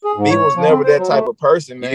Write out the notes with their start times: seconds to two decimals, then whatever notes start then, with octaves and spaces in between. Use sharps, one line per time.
0.04 G#4
0.16 G#2
0.30 C#5
0.56 F3
0.69 C4
0.84 C5
0.97 F#3
1.10 A3